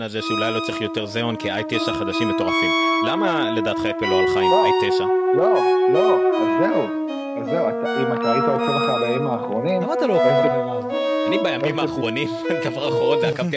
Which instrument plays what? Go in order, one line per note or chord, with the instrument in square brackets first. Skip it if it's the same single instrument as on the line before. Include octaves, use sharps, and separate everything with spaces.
[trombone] E4 [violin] D#6
[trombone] D#4
[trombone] E4 [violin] D#6
[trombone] E4 [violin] D#6
[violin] C#6
[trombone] F#4 [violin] B5
[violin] A#5
G#5
D#5
[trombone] E4 [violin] D#5
[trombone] D#4 [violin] C#5
[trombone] C#4 [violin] D#5
[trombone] A#3 [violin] E5
[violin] F#5
E6
D#6
[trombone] B3
[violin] E5
[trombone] D#4 [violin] C#5
[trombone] E4
[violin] B4
A#4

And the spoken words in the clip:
הזה שאולי לא צריך יותר זיון כי i9 חדשים מטורפים. למה לדעתך אפל לא הלכה עם לא. i9? לא, לא, אז זהו, אז זהו, אתה, אם אתה היית עוקב אחרי בימים האחרונים, למה אתה לא עוקב אחרי רב? אני בימים האחרונים הדבר האחרון זה עקבתי